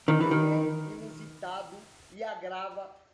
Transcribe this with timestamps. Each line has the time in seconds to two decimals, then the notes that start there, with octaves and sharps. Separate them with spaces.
0.08 D#3
0.21 E3
0.31 D#3